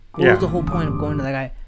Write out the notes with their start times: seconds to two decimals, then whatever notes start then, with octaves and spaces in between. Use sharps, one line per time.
0.14 D6
0.26 A1 C6
0.41 A1
0.48 D6
0.56 D3
0.67 D#6
0.72 G2 D6
0.87 D3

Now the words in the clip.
What Yeah. was the whole point of going to that guy?